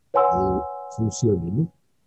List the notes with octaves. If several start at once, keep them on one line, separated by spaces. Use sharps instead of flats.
B4 C#5 F#5 G#5 C6 E6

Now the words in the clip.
eh, funcionen, ¿no?